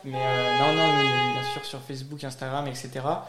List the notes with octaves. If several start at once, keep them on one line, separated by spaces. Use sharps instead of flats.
G#4 G#5